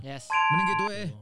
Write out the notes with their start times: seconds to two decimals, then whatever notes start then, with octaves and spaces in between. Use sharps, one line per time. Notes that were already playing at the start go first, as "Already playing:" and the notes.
0.30 A5 C6 G#6 D7 F7